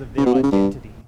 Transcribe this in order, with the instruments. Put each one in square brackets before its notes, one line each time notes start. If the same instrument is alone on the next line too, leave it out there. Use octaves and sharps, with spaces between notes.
[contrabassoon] C#3
B2
C3
C#3
G2